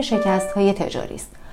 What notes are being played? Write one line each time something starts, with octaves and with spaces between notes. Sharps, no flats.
D5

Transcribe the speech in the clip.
شکست های تجاری است.